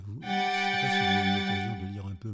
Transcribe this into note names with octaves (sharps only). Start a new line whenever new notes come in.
G3 F#5 G5 A6